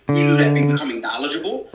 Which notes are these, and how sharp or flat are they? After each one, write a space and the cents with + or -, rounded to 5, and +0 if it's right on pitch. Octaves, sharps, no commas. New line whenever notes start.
D3 -25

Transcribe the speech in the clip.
You do that by becoming knowledgeable.